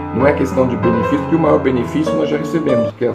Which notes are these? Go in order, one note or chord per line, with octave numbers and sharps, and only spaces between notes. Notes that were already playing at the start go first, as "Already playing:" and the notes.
Already playing: F2 D3
F2 B4
F#3
F2 C5
B4
C5
C#3
F2
E3
A#3 C#5
D3
D5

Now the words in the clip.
não é questão de benefício, porque o maior benefício nós já recebemos, que é a